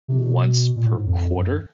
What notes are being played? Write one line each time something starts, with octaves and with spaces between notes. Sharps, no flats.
C3
B2
A#2
A2
G#2
F2
F#2